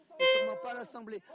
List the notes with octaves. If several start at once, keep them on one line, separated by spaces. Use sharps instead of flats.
C5